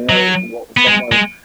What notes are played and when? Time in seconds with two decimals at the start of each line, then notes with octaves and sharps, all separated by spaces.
0.09 F#3
0.77 B3
0.87 G#3
1.12 G#3